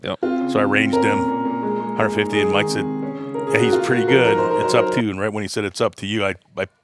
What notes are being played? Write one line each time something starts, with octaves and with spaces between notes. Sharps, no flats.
C4 F4
C#3
C4
C4
C#4 A#4
A#2
A#2
A#2
G#3
G#3
G#3
D#4
G#3 G#4
D#3
C3
C3
C#4
C#3
C#4 A#4
G#4
C#4
F#4
A#3 F4
A#3 F#4
F3 A#4
D#4 A#4
D#4 C5
A#4
F#3 C5
D#4 A#4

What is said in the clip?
Yep. So I ranged him 150, and Mike said, "Yeah, he's pretty good. It's up to." And right when he said it's up to you, I I,